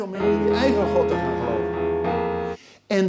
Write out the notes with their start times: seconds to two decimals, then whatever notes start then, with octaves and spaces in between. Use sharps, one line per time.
0.15 G3
0.20 E2 G#3
0.50 E2
0.81 C#3
1.11 F3
1.42 E2
1.73 E2
2.04 F2 A#3